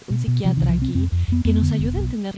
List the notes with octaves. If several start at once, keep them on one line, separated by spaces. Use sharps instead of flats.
B2
B2
C3 F3
D#3
C2
F3
C3 C4
F2 C4
F2
F2 B3
F2 B3
D3
F1
B1